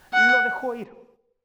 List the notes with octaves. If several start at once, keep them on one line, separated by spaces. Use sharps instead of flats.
F#5